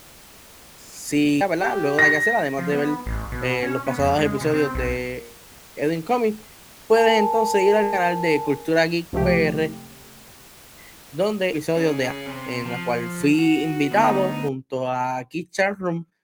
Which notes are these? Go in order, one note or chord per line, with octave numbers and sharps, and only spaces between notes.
G4
A#6
F3
B3
A1
B2
C#4
B3
F2
G#3
C3
C4
B1
A#4 G#5 A5
C#2 C3 F3 A3 G4
C#4 G#4
C3
F3
F#4
D2 B3 D#4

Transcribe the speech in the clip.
sí, ¿verdad? Luego hay que hacer, además de ver eh, los pasados episodios de Edwin Comic, puedes entonces ir al canal de Cultura Geek PR, donde episodios de en la cual fui invitado junto a Keith Room